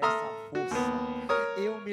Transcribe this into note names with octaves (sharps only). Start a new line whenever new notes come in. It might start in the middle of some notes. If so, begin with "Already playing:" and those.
A4 E5 A#5 C6 D#6 F6
F#4
D#2 B3
A#4 C#5 D#6